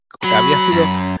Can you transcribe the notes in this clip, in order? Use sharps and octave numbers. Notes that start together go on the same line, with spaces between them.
F#3 B5
F#2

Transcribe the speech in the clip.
había sido,